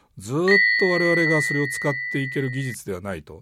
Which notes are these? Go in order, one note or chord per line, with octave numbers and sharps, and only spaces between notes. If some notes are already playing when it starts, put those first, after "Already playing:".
A#6 B6